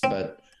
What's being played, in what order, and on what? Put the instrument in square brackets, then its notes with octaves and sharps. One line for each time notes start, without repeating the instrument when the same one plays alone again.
[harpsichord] C4